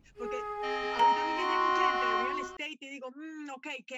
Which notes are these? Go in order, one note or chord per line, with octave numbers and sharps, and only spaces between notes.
G#4
C4 D#5
A#5
F#4 C6